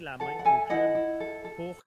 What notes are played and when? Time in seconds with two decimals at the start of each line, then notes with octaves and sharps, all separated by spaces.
0.20 A4 F#5 A5
0.39 F#5
0.45 A4 E5 G#5
0.70 E4 D#5 F#5
0.95 E4
1.20 A4
1.45 A4